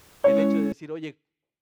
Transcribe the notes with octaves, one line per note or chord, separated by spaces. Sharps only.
G#3 C#4 E4 C#5